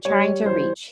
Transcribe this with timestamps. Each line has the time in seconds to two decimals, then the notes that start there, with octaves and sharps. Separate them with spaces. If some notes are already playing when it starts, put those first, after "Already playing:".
0.05 G3 C#5
0.45 E3 C5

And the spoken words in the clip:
trying to reach?